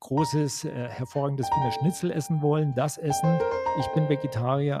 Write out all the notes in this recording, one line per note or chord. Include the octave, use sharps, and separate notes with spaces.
A#5
G5
A#5
G5
G5
C5
A#4
C5
A#5
G5
C5